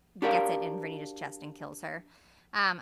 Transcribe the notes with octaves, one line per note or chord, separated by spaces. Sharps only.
D4 F#4 G4 A#4 D5 F5